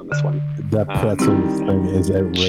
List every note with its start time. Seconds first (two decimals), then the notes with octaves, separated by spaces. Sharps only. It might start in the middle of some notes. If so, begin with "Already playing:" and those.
0.12 D3
1.19 D#3 G3 C4 E4